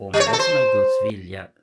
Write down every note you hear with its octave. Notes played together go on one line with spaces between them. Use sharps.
G3
C#5
A3
A4
C5